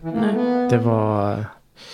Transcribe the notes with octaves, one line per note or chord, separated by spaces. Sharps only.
E3
A#3
A3
B3